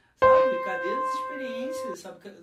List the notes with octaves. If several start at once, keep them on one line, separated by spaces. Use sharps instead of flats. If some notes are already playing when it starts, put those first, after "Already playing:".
C5